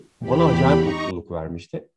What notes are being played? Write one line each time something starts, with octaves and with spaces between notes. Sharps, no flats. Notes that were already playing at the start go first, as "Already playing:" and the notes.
E2 G4 B5
D#4 A#5 C#6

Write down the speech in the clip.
bana acayip mutluluk vermişti.